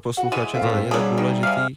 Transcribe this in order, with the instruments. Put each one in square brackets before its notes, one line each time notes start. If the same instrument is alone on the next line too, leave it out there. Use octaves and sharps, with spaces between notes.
[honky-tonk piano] F#4 F#5
[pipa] E3 G#3 [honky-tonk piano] D#7
[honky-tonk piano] C4 E5 F5 [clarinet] A4
[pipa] D3 F#3 [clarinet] G3 [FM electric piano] G#4
[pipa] D#3
[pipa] C3 G#3 [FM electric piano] F5